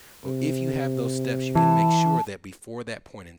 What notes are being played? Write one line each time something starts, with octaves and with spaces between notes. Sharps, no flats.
C3
E3 A5